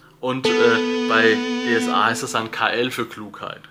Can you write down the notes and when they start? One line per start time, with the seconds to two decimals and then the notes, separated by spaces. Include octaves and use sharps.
0.45 B3 A4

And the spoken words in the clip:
und äh, bei DSA heißt es dann KL für Klugheit.